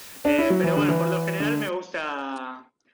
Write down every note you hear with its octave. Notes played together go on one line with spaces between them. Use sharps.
D4
E4
F#3
E3
D3
E3
D3